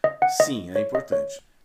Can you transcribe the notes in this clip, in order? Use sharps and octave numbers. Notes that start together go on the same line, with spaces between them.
D#5
F#5
D#5
C#5
D#5
C#5